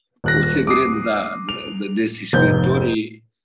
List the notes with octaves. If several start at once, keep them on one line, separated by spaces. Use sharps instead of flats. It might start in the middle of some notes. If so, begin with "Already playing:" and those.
D#1 F#6 A#6
D6 D#6 C7
F7
F1 G#2 G6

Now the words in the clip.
o segredo da, da, desse escritor e,